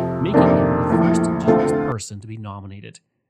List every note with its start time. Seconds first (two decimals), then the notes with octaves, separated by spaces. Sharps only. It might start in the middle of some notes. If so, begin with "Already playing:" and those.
Already playing: F2 C3 F3
0.34 F2 C3 D#3 A#3 D4
0.90 A#1 A2 F3
1.47 D2 D3 A3 C4 F4